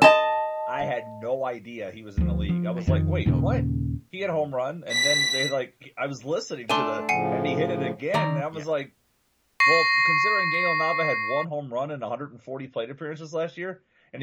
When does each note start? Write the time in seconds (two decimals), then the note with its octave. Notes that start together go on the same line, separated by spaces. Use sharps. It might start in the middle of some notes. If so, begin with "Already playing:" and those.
0.02 D#5 A5
2.17 D2 F3
2.49 F3
2.87 F2 D#3
3.26 D#2 A#2 C#3
4.91 B6
6.69 A3 D4 G#5 C6
7.09 A2 C#3 F3 F#5 G#5 C7
8.14 D#3 D5 A#5
9.60 C#6 A#6 C7
10.54 C7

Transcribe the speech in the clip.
league. I had no idea he was in the league. I was I like, wait, no what? Clue he had a home run and then they like, I was listening to the, and he hit it again and I was yeah. like, well, considering Daniel Nava had one home run in 140 plate appearances last year and